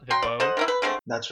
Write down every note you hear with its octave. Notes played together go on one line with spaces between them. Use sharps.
F#3 G5 C6
D5
A4 C5 D#5 F#5
D#3 A#3 E4
B4
D3 G#3 A3 C4